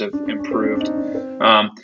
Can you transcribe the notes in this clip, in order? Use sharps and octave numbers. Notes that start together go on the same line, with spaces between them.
D4
D4
C#4
C4
D4
D4
D#4
D4
C4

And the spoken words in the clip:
have improved. Um,